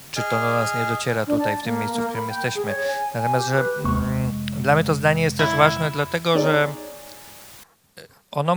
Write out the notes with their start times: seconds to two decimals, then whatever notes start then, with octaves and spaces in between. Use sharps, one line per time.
0.16 G#4 D#5 F6
1.27 D4
1.39 A5
1.65 A#3
1.93 A#3
2.15 B5
2.29 G5
2.55 G#4
2.67 C#5
2.87 G#5
3.08 G#5
3.37 G4
3.56 B4
3.84 F1 D#2 G#3 C#6
5.39 E4
6.35 D#4 G#4 C#5 D5